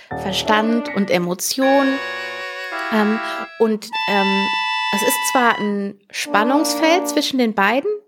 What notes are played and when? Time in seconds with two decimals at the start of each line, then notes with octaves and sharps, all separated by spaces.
0.11 D#1 F#5 A6
0.45 D4 D#4 C#5 E5
0.88 A#6 B6 C#7
1.62 A#2 F#4 B4 C#5 G#6 D7
2.72 E4 G4 E5 F5
3.93 A5 B5
6.27 A#3 D4